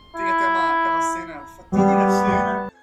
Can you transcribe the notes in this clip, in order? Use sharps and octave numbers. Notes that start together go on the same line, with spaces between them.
E4
G3 B3